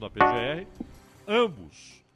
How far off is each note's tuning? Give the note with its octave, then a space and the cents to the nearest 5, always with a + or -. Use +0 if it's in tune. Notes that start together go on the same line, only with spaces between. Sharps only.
D4 -10 F#4 -10 D#5 +0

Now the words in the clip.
da PGR, ambos